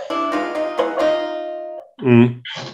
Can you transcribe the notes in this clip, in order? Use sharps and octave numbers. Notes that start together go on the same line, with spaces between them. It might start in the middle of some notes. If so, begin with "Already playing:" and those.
C3 D4 E4
E3 G#3 B3 D#4 F4
C3 D#4 F4
E3 G#3 B3
C3 D#4 F4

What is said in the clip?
mhm.